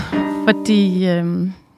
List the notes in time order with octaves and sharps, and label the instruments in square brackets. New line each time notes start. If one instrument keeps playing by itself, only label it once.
[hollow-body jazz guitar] G3 D4 D#4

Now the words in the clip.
Fordi, øhm,